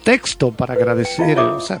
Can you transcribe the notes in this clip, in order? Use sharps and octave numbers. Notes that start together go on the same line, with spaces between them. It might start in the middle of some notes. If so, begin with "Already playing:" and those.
B4
G5
E4 F4 D#5 F5
F4 C#5 E5 D6 D#6